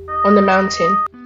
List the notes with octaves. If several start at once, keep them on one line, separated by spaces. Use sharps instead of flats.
D#5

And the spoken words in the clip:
on the mountain.